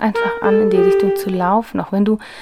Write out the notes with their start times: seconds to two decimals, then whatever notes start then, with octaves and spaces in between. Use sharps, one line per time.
0.15 A#4
0.44 A4
0.73 G4